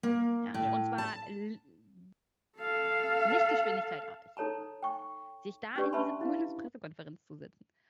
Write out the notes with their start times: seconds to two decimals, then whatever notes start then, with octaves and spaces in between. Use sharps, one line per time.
0.03 A#3
0.54 A2
0.98 A5
2.57 A4 F5
4.37 D#4 A4 C#5 A5 A#5
4.83 G5 C#6
5.76 C#4 D4 G4 B4 D5 C#6
5.93 D4 B4 E5 A5 B5 C6
6.21 E4 F5